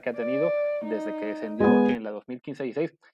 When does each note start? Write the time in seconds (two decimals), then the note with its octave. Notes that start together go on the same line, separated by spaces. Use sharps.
0.16 D5
0.84 D#4
1.60 G#3 B3 G#5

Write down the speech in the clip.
que ha tenido desde que descendió en la 2015-16,